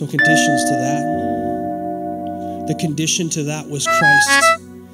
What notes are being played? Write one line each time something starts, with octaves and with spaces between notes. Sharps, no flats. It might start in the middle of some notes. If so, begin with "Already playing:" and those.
D#4 D5 F5 A6
E5
G#5
C#4
E5